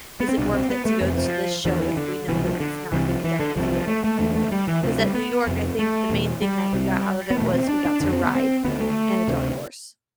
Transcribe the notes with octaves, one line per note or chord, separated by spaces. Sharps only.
B3
C4
C2 B2 D4
C4
B3
A3
F2 C3 B3
F3
E2 D3 F3
E3
D3
C2 B2 E3
F3
D3
C2 C3 E3
F3
E3
D3
C2 C3 F3
F3
A3
A3
E2 D3 A3
A3
G3
E3
D2 C3 F3
G3
B3
F2 C3
A3
E2 B2
G3
C2 C3
B3
E2 B2 A3
C4
D4
D4
F2 D3 D4
C4
B3
C4
D2 D3 B3
A3
D2 C3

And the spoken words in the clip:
is it worth it to go to this show if we know that it's not a done deal? Because at New York, I think the main thing that we got out of it was we got to ride in a dark horse.